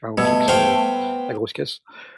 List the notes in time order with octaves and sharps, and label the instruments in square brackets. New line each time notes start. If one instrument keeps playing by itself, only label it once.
[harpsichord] B2 [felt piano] G3 E6 G#6 [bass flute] A3
[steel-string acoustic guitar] B3 G5 [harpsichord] C5 F5 C#6